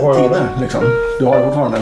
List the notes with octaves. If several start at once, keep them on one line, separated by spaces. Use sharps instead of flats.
F#4
A#4
D5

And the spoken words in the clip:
tider liksom. Du har det fortfarande?